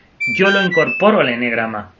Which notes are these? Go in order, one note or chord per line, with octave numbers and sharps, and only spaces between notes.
D7
G5
B6
E7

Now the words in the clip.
yo lo incorporo al enegrama.